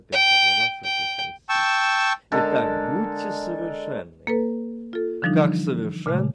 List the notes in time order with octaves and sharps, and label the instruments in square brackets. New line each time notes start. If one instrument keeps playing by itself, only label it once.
[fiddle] G5
G5
[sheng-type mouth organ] G5 A5 C#6 E6
[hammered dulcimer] D3 G#3 A4 A#4
[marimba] A#3 A4 B4
F4 A4
D3 E3 F3 G3 D4 D#4
A#2 C#3 G#3 A3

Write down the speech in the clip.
пятая глава, 48 стих. Итак, будьте совершенны, как совершен